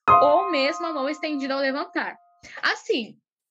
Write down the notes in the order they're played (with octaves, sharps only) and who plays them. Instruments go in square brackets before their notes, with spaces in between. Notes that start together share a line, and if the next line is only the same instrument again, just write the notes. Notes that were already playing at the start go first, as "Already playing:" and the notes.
[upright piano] F5 C6 D#6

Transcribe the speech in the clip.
ou mesmo a mão estendida ao levantar. Assim,